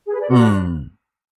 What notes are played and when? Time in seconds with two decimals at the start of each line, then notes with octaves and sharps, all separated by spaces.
0.05 G#4
0.12 B4
0.20 D5
0.28 F#4
0.35 D4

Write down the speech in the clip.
うん。